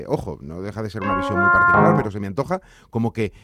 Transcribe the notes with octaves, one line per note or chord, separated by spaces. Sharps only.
C#4 C5 C#5
F4
G#2 D#3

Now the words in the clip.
¿eh? ojo, no deja de ser una visión muy particular, pero se me antoja como que